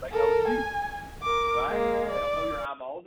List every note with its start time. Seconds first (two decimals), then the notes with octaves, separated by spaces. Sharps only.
0.11 A4 A#4
0.48 G#5
1.23 A#4 D6
1.68 G#3 A#3
2.10 D5